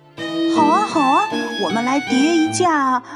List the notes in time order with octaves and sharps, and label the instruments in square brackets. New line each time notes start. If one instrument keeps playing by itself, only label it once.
[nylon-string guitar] E3 [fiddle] D#5
[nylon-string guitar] G3 A#3 [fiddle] E5
[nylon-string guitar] F3 [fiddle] A5
[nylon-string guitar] A#3 D4 F4 [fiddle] G#5
[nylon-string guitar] D3 [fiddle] F#5
[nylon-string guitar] G3 A#3 D4 [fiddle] G5
[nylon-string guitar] A2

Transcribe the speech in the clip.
好啊，好啊，我们来叠一架。